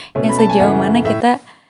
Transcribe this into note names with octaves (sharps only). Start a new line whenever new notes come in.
B2 A3 C#4
B5
A5
G#5
F#2 C#3 E3 A3 F#5
A2 E5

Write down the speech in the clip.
ya sejauh mana kita